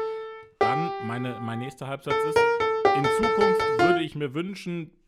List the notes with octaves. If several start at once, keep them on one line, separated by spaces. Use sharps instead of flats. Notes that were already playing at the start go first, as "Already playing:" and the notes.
Already playing: A4
G4
A4
A#4
A4
G4
A4
A4
A4
A4
F4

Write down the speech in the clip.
Dann meine, mein nächster Halbsatz ist, in Zukunft würde ich mir wünschen,